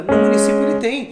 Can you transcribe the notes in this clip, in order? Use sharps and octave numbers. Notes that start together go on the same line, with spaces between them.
G#3 C#4